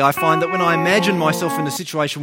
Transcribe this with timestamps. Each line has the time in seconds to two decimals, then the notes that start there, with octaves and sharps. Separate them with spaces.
0.17 F#4
0.42 F#4
0.67 C#4
0.91 F3
1.15 A#3
1.41 C#4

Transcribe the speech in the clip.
I find that when I imagine myself in a situation